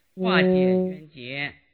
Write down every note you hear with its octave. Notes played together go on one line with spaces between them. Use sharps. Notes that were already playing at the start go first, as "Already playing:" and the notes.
F#3